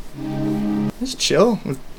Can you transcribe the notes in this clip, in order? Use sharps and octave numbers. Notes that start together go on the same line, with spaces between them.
C#3 G#3 D#4 G4